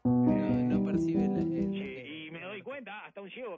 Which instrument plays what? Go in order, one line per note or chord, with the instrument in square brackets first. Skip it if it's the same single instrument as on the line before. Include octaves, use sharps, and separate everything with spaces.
[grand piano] B2
G3 D#4
B2
G3 D#4
E3
G3 B3
E3
G3